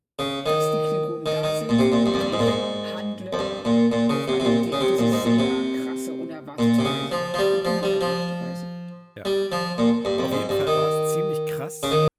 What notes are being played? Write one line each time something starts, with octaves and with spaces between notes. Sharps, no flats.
C#3
D#3
D#3
D#3
A#2
C3
A#2
G2
F2
G2
G#2
A#2
G#2
F2
G2
A#2
A#2
C#3
C3
C3
A#2
C#3
C3
A#2
G#2
A#2
C3
A#2
C3
C#3
F3
F3
G3
F3
G3
F3
G3
F3
A#2
G2
F2
G#2
G2
D#3
C#3
D#3